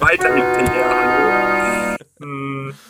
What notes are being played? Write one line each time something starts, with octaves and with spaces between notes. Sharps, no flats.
F#4
B2 D#4 F4
B2
G3
A#3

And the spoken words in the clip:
weiterhin TR, hallo. Hm.